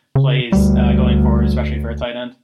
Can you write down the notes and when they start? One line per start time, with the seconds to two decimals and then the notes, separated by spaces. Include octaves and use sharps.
0.15 C#3
0.52 D2 G3